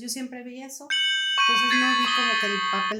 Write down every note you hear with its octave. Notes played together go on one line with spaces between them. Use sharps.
G6 C#7 F#7
C#6 G6 D#7
G#6 A6 B6 C7 D#7
C#6 D#6 G7